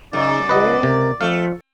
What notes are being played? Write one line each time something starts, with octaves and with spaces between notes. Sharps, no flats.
F#2 C#3 D#4 D5
C#2 B4 D#5 F#5
C#2 C3 A#4
F2 F3 A3 F5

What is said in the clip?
Yes.